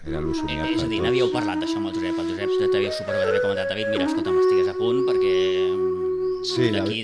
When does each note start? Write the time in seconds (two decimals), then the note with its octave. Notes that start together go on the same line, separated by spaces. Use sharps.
0.06 E4
0.16 F#4
0.25 E4
0.38 D#4
0.69 E4
0.99 F#4
1.31 D#4
1.54 D#4
1.61 E4
1.91 E4
2.39 F#4
2.85 D#5
3.09 C#5
3.24 A4
3.31 B4
3.54 C#5
3.77 C#5
3.96 C#4
4.06 D#4
4.15 E4
4.24 F#4
4.70 F#4
6.47 F#4
6.56 E4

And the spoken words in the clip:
era lo somiat eh, és a dir, n'havíeu parlat d'això amb el Josep, el Josep t'havia suposo que t'havia comentat, David, mira, escolta, m'estigues a punt perquè mm, sí, d'aquí